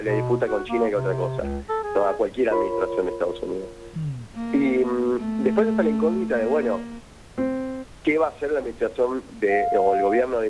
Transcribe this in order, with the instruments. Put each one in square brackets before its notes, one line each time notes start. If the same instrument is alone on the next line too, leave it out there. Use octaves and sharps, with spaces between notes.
[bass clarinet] B2
F#4
A#3
C3
C#2
A4
G#4
[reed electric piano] F4 A#4 C#5 B5
[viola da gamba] A#3
A3
A#3
[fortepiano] C4
[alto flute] F5